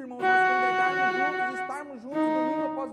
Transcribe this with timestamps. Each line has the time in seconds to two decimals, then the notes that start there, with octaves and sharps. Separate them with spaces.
0.21 F#4
2.14 D#4